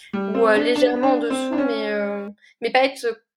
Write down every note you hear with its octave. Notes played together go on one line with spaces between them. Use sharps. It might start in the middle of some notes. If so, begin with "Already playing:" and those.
G3
C4
D4
D4
D4
C4
D4
C#4